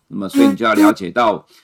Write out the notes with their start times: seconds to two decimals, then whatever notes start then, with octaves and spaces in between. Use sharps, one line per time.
0.34 C#4
0.76 D#4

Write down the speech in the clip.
那么，所以你就要了解到，